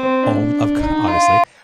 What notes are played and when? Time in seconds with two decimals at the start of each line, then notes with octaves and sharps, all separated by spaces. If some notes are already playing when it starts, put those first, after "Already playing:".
Already playing: C4
0.23 D4
0.80 D#4
1.08 F4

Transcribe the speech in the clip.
on, of obviously